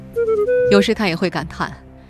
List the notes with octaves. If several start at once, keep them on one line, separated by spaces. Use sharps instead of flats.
A#4
A4
G#4
B4